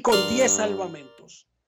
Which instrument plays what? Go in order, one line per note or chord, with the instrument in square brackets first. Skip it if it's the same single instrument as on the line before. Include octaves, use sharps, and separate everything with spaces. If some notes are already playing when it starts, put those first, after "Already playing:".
[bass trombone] G2 [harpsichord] A#4 D5 C6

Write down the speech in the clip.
con 10 salvamentos.